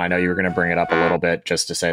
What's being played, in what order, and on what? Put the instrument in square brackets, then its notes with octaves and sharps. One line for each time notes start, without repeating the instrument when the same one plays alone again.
[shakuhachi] F#4
F#5
[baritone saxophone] E2